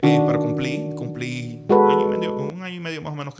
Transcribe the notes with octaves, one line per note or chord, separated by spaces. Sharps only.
D#3 D4 F#4
G#3 F#4 A4 B4